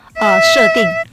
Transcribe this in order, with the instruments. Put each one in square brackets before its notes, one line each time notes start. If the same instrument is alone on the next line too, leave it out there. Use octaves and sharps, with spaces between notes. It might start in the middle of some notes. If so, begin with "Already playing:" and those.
[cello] E5